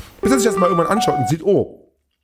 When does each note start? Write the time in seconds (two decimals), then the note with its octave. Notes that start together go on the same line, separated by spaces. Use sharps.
0.23 G4
0.57 D6
0.97 F#5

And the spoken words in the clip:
Bis er sich das mal irgendwann anschaut und sieht, oh,